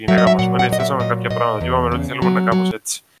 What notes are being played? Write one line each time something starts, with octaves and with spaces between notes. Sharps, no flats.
F#3 E5
D#5
E5
A#2 F#5
F#5
F#3 D#5
E5
A#2 D#5
A#2 D#5
E2
C#3
F#3
F#3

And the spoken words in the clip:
γυναίκα μας, που θέσαμε κάποια πράγματα και είπαμε ότι θέλουμε να κάπως έτσι.